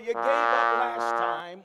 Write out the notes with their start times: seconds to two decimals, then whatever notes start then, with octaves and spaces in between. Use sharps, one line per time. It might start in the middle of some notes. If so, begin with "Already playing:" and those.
0.15 A#2
0.97 A#2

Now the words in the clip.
you gave up last time,